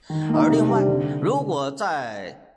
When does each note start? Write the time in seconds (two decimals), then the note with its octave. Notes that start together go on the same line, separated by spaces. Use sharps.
0.10 D#3
0.29 A#3 D#4
0.49 C3
0.69 G3 D4
0.88 D3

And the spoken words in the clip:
而另外，如果在